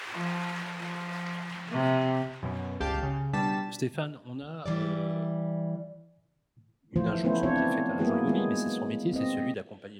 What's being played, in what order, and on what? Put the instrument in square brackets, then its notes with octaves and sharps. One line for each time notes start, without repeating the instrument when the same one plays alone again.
[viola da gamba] F3
F3
C3
[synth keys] F#2 B2
G1 C#2 G4 F5 A5 G6
C#3
B2 G3 D4 A5 B6 E7
[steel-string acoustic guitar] E3 G3 D5
[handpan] E3 F3 A3 F4 C5
A3 B3 C#4 E4 C5
C4 D4 E4 F4 C5 C#5
F#3 A#3 B3 E4 F#4 G#4
G#3 B3 F4 G#4
C4 D#5